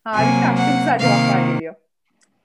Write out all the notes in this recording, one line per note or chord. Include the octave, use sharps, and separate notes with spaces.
C3 F#3 A#3 G#5
F#5
C3 D#3 A#3 F5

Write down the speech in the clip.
Harika. Çok güzel cevaplar geliyor.